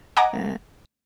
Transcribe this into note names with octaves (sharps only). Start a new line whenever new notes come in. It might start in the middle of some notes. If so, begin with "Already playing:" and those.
D#5 F#5 G#5 A#5 D6